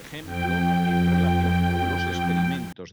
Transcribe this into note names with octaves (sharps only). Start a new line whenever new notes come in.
F2 G5